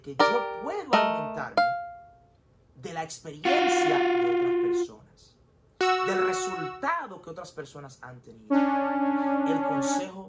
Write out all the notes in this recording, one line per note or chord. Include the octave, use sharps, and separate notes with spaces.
G4 A#4 D5
A3 A#4 D#5
F5
F4 F#4
F#4 E6
C#4 D4